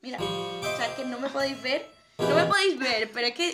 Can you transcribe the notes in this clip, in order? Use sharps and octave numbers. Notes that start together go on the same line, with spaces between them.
F3 G3 C#6
C5 D#5 E5 G5 D6
E5
A#1 B2 E3 C#4 G4 B4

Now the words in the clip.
Mira, o sea, es que no me podéis ver, no me podéis ver, pero es que